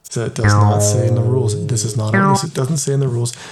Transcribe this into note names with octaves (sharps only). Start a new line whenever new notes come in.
G#2
G3